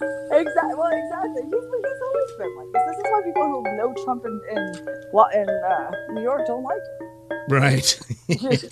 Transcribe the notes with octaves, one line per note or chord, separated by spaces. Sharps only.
D#4 C#5
B4
D5
D#4
D#4 E5
D#4
B4
C#5
A#4
F#4
A#4 F#5
C#5 G5
F#4 G#5
C#5 G5
G4
A#4
D#4 D5
C#5
C#5
C#5 D#5
D5
E4
D5
E4
D5
E4 D#5
C#5
E4
E4 D5
C5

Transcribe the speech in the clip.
Exactly. Well, exactly. He's he's always been like this. This is why people who know Trump in in in uh, New York don't like him. Right.